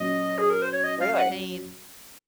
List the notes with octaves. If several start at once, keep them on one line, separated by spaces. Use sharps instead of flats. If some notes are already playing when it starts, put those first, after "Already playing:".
Already playing: A#2 F#3 C#4 D#5
G#4
A#4
C5
C#5
D#5
F5
F#5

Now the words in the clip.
Really? Insane.